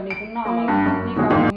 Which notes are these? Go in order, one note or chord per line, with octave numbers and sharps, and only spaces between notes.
D7
A#3
G2
F#2
B2 D#3 F#3 G#3
E1 G#2 A#3